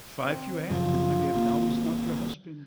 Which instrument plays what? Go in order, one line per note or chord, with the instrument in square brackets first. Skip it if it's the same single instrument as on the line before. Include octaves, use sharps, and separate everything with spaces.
[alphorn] C4
[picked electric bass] F#2 C#3 F3 [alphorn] F4
[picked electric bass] G#1 C3 A#3